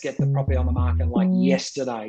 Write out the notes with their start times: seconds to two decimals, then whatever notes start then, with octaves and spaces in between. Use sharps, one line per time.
0.19 C#3
0.48 D#2
0.78 E2
1.16 F#3